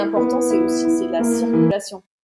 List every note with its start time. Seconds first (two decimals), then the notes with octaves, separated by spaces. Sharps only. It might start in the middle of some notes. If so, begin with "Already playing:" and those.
Already playing: E4
0.16 B3
0.50 E4
0.85 E4
1.19 A#3
1.53 E3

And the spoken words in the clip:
important c'est aussi c'est la circulation